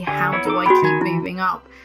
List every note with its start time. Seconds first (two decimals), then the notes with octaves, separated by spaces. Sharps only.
0.07 D3 G4 G#5
0.32 B3 E4 C#5
0.45 D#4 A4 D6
0.66 B3 F#4 G#4 G5 B5
0.82 D#3 G#5
1.01 E3 E4